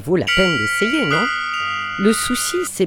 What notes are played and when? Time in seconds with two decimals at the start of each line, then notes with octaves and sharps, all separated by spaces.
0.27 F6 B6 C#7 D7 F7 F#7
1.11 D#6 F#6 C7
1.54 F7